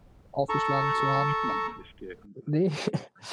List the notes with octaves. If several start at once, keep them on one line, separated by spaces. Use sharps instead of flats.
A4 A5 A#5 C#6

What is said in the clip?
aufgeschlagen Ja, zu haben. Nee.